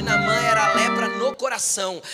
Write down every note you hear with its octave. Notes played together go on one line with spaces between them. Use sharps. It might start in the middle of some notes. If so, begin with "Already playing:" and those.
Already playing: D2 C#3 G3
F5
F5
E5
E5
D5
E5
G3 A#3 D5